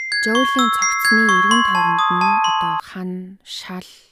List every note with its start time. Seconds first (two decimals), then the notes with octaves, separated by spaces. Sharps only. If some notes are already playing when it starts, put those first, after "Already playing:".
Already playing: C7
0.12 G#6
0.35 C#6
0.59 E6
0.82 C7
1.05 G#6
1.29 C#6
1.51 C6
1.75 A5
1.99 D#6
2.21 A5
2.44 C6